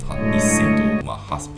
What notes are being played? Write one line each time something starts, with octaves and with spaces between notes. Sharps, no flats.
A2 D3 F#3 G#3 C#5 D#5